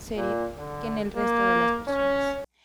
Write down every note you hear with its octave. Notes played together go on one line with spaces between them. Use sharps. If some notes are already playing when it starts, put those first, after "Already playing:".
A#2
D3
A#3
C#4